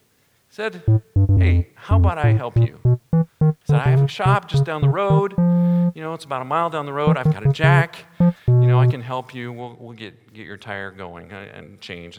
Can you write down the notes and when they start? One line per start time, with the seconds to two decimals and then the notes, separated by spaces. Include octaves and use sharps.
0.88 A2
1.16 G2
1.29 G2
1.37 F#2
1.43 F2
1.91 F#2
2.00 F2
2.24 A#2
2.28 A2
2.56 A#2
2.85 B2
3.13 E3
3.41 D#3
3.69 D3
3.86 C3
3.97 C#3
4.26 C3
4.54 C#3
4.82 C#3
5.10 D#3
5.38 F3
7.07 E3
7.25 D#3
7.45 C#3
7.64 C#3
8.20 F3
8.48 B2